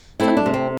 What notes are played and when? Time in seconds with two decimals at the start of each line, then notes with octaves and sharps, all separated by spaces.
0.20 A3 C4 E4
0.37 D4
0.46 C3
0.54 C4